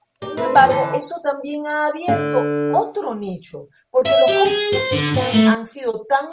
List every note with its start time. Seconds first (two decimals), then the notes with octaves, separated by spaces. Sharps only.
0.22 G4
0.37 C4 A4 B4
0.55 E2 F3
0.69 D3 E3 A4
2.08 D3
4.06 E5
4.28 G4
4.46 G#4
4.73 C5
4.92 D3
5.15 A#2
5.33 A3